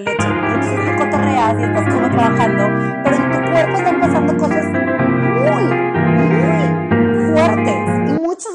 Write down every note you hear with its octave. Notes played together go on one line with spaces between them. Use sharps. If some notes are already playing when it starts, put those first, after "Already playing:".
A#4
G#2 F3 G#3 F4 G#4
F4 G#4
E4 G4
C#4 F4
G#4
G4
F4 G#4
G#2 F3 G#3
F4 G#4
E4 G4
C#4 F4
C4 E4
C3 G3 A#3 C#4
E4 G4
E4 G4
E4 G4
C3 F3 A#3 C#4 F4
E4 G4
E4 G4
G4 A#4
F4 G#4
G4 A#4
F4 G#4
C#4 F4
G2 F3 A#3 C#4 F4
E4 G4
C4 E4
C4 E4
C3 F3 A#3 E4 G4
E4 G4
G4 A#4
F4 G#4
G2 E3 A#3 G4 A#4
F4 G#4
F4 G#4
G4 A#4
F4 G#4
G#2 F3 A#3 G4 A#4
G#4
G4
F4 G#4
A#2 F3 G#3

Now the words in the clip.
leche. Y entonces tú cotorreas y estás como trabajando, pero en tu cuerpo están pasando cosas muy, muy fuertes y muchos